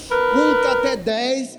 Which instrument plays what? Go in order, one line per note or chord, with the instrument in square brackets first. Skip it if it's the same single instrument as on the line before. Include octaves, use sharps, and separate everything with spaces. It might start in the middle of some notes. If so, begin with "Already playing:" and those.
[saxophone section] A#4 B4